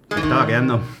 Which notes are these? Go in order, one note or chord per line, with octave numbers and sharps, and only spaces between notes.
G#3
E3
D#3